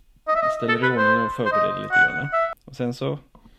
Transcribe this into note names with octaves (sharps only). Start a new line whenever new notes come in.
D#5
E5
D#5
A4
B4
C5
C5
D#5
F#5
E5